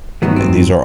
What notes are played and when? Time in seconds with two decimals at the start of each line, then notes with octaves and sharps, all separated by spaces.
0.22 G2 D#3 F#3 A3 B3
0.36 C4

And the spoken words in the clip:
And these are